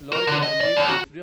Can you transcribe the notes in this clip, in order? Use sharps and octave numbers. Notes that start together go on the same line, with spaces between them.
A#4
D3
D#5
D5
D#2
F#4